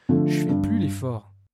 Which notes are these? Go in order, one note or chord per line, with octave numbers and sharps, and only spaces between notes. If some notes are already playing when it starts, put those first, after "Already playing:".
D3 F3 A3
G2